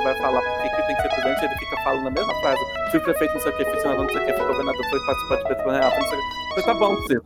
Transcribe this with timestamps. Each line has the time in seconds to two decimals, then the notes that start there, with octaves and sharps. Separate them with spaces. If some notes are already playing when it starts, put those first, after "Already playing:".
Already playing: A4 B4 G#5
0.20 B4
0.33 B4
0.46 D#5
0.59 D#5
0.73 D#5
0.99 E5 F#5
1.10 E5 G#5
1.23 E5 F#5
1.39 G#5
1.58 C#6
1.77 A5
2.17 E5 C#6
2.31 D#5 B5
2.43 C#5 B5
2.52 A5
2.56 B5
2.76 E5
2.96 D#5
3.05 C#5
3.16 D#5
3.35 B4
3.67 G#4
3.75 A4
3.85 G#4
3.94 F#4
4.05 G#4
4.09 D#5
4.14 F#4 E5
4.27 C#5
4.40 B4
4.53 D#6
4.63 C#6
4.74 B5
4.83 A5
4.93 D#6
5.32 C#5
5.45 E5
5.59 D#5
5.79 E5
5.82 D#5 B5
5.91 E5 A5
6.01 C#6
6.11 B5
6.31 B5
6.51 D#5 C#6
6.64 E4
6.77 F#4
6.89 G#4